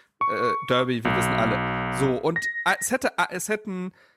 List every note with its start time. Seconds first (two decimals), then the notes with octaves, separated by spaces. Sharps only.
0.21 C#6
1.05 B1
2.36 A#6